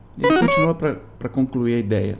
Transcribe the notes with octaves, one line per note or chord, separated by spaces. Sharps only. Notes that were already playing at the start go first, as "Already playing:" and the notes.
B4
D#4
F#4
A#3
C#5